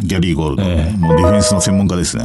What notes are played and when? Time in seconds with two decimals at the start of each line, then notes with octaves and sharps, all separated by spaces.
1.03 A5
1.10 B4
1.17 B5
1.24 D#5